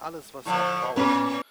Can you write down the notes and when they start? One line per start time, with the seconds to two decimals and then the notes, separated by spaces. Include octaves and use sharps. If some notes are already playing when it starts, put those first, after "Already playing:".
0.45 A2 D3 F3
0.96 A2 B3 C#4 B4